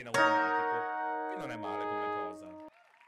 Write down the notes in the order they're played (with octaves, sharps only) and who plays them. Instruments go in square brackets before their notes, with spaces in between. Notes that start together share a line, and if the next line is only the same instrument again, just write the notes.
[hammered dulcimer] D#4 C#5 [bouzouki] A#4 [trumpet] F#5
[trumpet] G#4